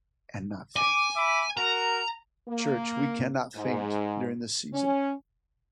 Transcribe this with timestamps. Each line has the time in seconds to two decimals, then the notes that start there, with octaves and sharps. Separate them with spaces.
0.76 G#5 D6
1.16 E5 B5 D6
1.57 F#4 A#4 A#5
2.47 A#3
3.54 G#2
4.73 C#4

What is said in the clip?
and not faint. Church, we cannot faint during this season.